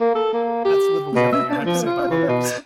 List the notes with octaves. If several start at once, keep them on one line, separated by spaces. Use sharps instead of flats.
A#3
A4
A#3
G4
B2
E5
D4
F3
F4
E3
B2